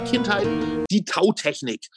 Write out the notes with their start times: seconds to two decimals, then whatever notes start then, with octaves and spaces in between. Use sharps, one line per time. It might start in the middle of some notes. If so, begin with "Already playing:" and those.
Already playing: B2 F#3 A#3
0.17 B4
0.39 G#4
0.44 E2 D#3 A#3 A#4
0.61 A#4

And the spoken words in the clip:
Kindheit, die Tautechnik.